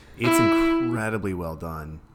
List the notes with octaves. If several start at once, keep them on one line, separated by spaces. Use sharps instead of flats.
E4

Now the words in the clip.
It's incredibly well done.